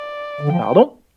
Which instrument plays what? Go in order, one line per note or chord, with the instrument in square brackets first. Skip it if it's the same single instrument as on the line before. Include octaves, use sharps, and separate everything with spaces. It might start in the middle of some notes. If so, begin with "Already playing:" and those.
Already playing: [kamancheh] D5
[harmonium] D3
[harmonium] F3 [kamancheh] G5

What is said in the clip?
Pardon.